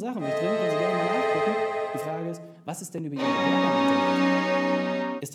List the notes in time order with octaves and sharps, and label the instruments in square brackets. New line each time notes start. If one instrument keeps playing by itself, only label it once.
[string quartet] G#4 A4 C5 D#5 E5 G5
[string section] F#3 G3 B3 C#4 D#4